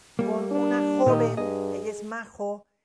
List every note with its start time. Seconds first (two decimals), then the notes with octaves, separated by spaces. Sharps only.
0.19 G3 A#3
0.52 D4
1.06 A#2 D#3 G4 D#5
1.37 G2 G#4 D#5